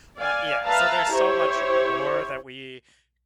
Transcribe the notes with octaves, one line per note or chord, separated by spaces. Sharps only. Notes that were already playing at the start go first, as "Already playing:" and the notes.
D5 F5 G#5
B4 E5 F5 A5 A#5
E4 G4 C5 C#5